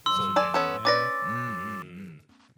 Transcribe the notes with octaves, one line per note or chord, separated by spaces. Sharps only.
C6 E6
A4 D5 G#5
B3 C#4 A4
C#4 B4 D5 D6 A6 A#6